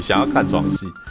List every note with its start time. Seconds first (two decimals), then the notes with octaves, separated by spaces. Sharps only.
0.15 G3 D4
0.33 C#4
0.42 D3
0.50 D4